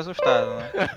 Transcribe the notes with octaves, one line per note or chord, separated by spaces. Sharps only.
B4 C5 D5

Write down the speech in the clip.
assustado, né?